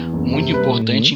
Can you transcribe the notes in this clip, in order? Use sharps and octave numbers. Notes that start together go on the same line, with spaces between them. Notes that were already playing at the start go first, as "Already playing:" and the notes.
Already playing: E2
F#1
C3
G3 B4